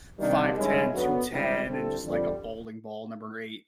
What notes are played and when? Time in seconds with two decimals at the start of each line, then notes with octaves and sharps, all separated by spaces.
0.19 C3 D#3 G3 A#3 D4
0.56 G2 D#3 G#3 C#4 E4
0.92 F#2 D3 F#3 B3
1.29 C#2 C3 D#3 G3
1.65 D3 G3 C4 E4 A4
2.02 F2 D3 G3